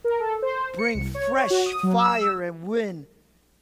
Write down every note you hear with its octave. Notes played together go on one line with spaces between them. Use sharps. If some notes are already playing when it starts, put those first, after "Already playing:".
A#4
A4
C5
C#7
C2
C#5
F#4
D#6
F#3
E6